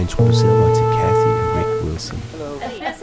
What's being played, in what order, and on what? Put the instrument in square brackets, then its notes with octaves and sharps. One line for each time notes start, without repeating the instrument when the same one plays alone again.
[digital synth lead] A#2 [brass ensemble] A4